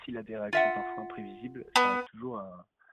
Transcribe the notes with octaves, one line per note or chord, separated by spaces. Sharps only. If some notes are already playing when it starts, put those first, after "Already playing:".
F4 E5 F#5
B3